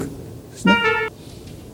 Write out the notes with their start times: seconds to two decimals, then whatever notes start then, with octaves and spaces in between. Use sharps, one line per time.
0.67 A#4
0.84 A4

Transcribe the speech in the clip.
ですね。